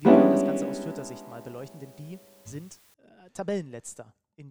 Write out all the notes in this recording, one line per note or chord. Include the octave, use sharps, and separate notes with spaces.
G3 G#3 B3 C#4 D4 E4